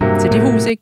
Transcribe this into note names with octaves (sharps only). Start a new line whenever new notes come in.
G2 C3 F#3 A#3
A2